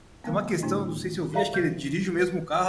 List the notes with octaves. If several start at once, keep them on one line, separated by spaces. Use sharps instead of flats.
C#3 F#3 A3 B3
A2 D3 A3 D4 E4
G#4 A4 D5 E5 F5 A#5
C#3 F3 G6
B4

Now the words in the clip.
tem uma questão, não sei se eu vi, acho que ele dirige o mesmo carro